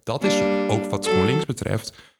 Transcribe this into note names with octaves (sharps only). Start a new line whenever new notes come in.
G3 A#3 D4
F#3 A4